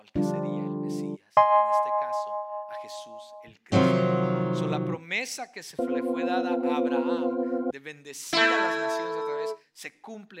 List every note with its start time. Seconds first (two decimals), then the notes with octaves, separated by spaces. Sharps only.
0.15 D3 F3 G3 D4 F4
1.37 D#5 G#5 C6
3.72 C3 D#3 F3 F#3 C4
5.79 B3 C4 F4
8.33 A3 E4